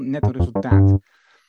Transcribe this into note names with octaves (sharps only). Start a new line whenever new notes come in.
G#2
F2
G2
G2